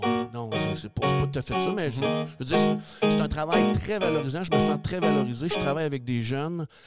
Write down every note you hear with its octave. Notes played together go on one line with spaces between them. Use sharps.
A#2 A#3 F#4 A#4
D#3 F#3 D#4 A#4
C#3 F#3 C#4 F#4 A#4
F#3 C#4 F#4
D#3 A#3 D#4 G#4
D#3 G#3 F#4 A#4
D#3 G#3 D#4 G#4
A#2 G#3 D#4 F#4 A#4
A#2 A#3 D#4
D#3 G#3 F#4 A#4
G#3 F#4 A#4
F#3 D#4 G#4